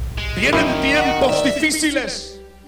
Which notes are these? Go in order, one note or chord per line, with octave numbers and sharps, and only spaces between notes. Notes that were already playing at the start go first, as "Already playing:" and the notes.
G#3
A#1 F#2 D#3 A#3 C#4 E4
F#4 F#5
D5 E5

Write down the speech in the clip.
Vienen tiempos difíciles